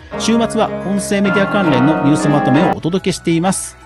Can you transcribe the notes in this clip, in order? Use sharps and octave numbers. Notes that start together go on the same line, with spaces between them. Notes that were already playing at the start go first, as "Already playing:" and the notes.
C#3 G#3 A#3
G#3
E2 G2 B2 C#4 F4 F5
F#2 F3 C#4 D#4 F#4 E5
G#3 C4 G#4 D5
F#2 D#3 F#3 G3 C4 D#4